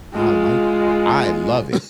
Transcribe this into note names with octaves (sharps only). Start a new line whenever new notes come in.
G#3 F4